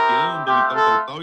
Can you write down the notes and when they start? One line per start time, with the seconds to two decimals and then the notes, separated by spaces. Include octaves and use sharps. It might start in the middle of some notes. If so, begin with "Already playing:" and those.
Already playing: C4 E4 G4 A#4
0.45 A3 C4 F4 G4
0.75 A4